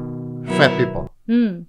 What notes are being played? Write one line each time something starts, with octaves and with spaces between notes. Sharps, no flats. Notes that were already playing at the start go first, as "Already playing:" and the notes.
Already playing: B2 D#3
F#3 B3 E4 A#4 E5